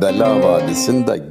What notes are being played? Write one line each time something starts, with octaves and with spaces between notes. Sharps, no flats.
C4
C#3 F3
C4
C#4
A#3
C4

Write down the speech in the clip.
bela vadisinde